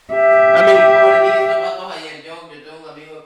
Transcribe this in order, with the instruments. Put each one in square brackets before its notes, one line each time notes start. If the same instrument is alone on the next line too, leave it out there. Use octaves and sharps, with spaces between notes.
[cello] G4 E5